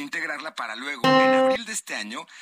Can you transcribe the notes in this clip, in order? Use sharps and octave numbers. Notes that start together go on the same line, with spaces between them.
C4